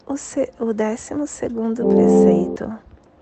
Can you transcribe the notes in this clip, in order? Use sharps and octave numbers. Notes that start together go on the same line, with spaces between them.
F2 G3 A4